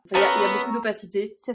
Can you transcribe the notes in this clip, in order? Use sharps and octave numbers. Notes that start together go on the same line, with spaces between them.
A3 B3 C#4 A#4 A#5 C#6 E6